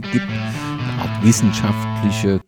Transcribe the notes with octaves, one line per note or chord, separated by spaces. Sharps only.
G3
A2
D3
B2
B2
A2
A2
A2